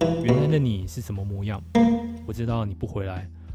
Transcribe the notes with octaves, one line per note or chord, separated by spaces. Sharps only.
E3
B2
A#3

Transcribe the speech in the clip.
原来的你是什么模样？我知道你不回来，